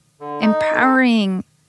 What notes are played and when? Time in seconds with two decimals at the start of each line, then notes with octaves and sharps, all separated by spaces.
0.20 D3
0.41 D#4
0.74 A4